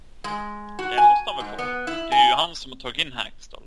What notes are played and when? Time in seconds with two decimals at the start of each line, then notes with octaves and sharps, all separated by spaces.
0.24 G#3
0.79 F#4
0.98 G#5
1.40 G#2
1.58 B3
1.87 E4
2.12 G#5